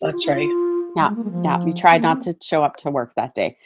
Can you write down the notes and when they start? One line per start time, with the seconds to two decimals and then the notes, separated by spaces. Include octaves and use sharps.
0.01 G4
0.12 F4
0.23 E4
0.34 F4
0.99 G3
1.07 G#3
1.16 A#3
1.24 G#3
1.31 F3
1.91 C4
1.97 A#3
2.08 C4